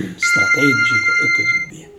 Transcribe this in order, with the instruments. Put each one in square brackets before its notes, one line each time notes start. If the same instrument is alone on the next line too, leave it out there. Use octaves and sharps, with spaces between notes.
[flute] F6 [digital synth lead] C7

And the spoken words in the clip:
strategico e così via.